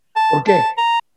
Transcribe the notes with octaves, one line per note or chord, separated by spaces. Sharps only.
A5
A5
A#5